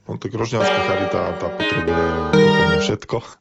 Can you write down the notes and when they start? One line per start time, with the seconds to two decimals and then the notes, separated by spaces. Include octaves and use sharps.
0.60 F#3 G3 A#3 G#4 D5
1.60 G#3 D#4
1.87 A2 G#4
2.33 D#3 G3 A#4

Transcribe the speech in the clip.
No tak Rožňavská charita tá potrebuje úplne všetko.